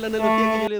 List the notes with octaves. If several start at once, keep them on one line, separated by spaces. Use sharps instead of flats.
A3